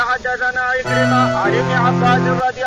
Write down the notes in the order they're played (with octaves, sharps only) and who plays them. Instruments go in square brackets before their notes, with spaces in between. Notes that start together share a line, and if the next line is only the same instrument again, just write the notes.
[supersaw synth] B2 E5 F#6
C3 F3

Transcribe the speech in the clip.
حدثنا عكرمة عن ابن عباس رضي